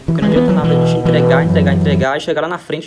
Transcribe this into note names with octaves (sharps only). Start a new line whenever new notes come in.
E3
E3 G#3
B3
F#3
B2 E3
B2 E3
F#2